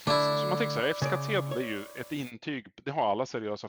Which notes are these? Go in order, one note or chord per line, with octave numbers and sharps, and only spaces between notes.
D3 A3 D4 E4
C#3 D5
C#5